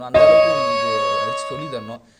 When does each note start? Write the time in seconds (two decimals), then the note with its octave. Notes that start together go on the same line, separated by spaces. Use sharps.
0.14 C#5 D#5